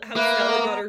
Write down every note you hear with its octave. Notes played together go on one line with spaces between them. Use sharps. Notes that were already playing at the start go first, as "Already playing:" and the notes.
A#3 B4 E5
B3 A#5